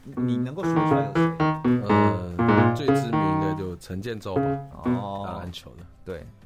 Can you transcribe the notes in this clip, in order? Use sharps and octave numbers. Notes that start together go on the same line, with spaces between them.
B2
E3
D#3
C#3
E3
D#3
B2
G#2
A#2
G#2
A#2
C#3
D#3
C#3
B2